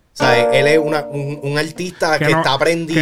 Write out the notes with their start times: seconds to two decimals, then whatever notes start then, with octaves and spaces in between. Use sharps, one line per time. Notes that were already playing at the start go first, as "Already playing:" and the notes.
0.20 A#3 D4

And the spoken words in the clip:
O sea, él es una- un, un artista que, no- está aprendido.